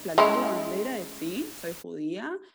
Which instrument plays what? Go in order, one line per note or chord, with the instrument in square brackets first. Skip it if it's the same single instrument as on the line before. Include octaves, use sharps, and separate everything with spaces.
[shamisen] G#3 C#4 E4